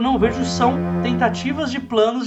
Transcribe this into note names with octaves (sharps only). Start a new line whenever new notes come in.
F2 F3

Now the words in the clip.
não vejo são tentativas de planos